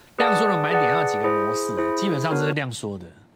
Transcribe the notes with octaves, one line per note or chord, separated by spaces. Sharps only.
G#4 B4 D5 F#5 A5
G#4 B4 D5 F#5 A5
E4 G#4 C5
E4 G#4 C5
B3 D4 F#4 A#4 C#5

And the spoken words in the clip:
量缩的买点要几个模式，基本上这是量缩的